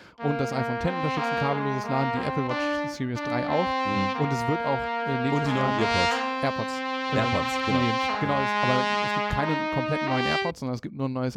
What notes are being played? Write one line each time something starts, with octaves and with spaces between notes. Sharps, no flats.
A#3
A#3
C4
A#3
G#3
A#3
C4
D4
D4
C4
A#3
G#3
A#3
C4
G#3
D#4
G4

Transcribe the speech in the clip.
und das iPhone 10 unterstützen kabelloses Laden, die Apple Watch Series 3 auch. Mhm. Und es wird auch äh, nächstes Und die Jahr neuen Earpods. AirPods. AirPods, die, genau. Genau, Es, aber es gibt keine kompletten neuen AirPods, sondern es gibt nur ein neues